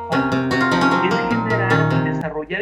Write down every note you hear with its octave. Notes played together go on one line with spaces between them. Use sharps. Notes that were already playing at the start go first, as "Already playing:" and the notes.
Already playing: A#3
C3 C#4
C3
C3 F#4
F4
F3 D#4
C#4
F#3 C4
A#3
A#2
A#2
D#3 C#4
C3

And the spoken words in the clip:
Fanny, es generar y desarrollar